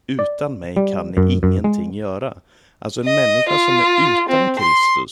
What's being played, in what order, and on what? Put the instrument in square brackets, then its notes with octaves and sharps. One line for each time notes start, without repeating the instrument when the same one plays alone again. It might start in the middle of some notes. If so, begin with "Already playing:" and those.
[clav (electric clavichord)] D5
G3
F#2
F#2
G#3
[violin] D#5
F4
C4
C6